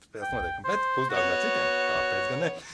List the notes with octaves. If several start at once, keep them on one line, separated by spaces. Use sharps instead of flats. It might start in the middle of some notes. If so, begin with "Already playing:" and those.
G5
C5
B3 F#4 C#5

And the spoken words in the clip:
spēles notiekam. Bet uzdāvināt citiem, kāpēc gan ne?